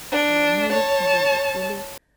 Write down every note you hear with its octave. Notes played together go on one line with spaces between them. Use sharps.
D4
C#5 A5